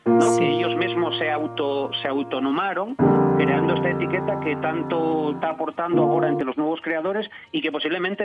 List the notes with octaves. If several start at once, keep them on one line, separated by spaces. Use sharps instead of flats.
A#2 A#3 F4
F2 D3 G3 A#3
D3 A#3 F4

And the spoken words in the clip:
¿no? Sí. Que ellos mismos se, auto, se autonomaron creando esta etiqueta que tanto está aportando ahora entre los nuevos creadores y que posiblemente